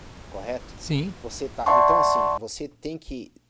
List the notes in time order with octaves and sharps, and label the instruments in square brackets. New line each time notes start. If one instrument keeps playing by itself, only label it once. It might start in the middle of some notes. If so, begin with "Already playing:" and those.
[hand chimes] D5 E5 F#5 A5 C6 C#6